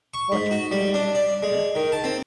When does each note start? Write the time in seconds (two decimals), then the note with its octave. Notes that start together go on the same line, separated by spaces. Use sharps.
0.14 C#6
0.32 G#2
0.51 F#4
0.71 G3
0.94 D4
1.15 D5
1.43 G#3
1.75 D#3
1.92 A5
2.04 C4